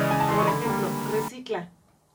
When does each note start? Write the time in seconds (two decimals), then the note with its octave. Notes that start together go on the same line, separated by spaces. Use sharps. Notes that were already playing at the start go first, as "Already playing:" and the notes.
Already playing: C#3 E3 G#3 D5 D#5
0.10 C#3 G#5
0.20 A5
0.28 E3 G#3 C6
0.38 C#6
0.48 D3 B5
0.65 G3 A#3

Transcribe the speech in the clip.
por ejemplo, recicla.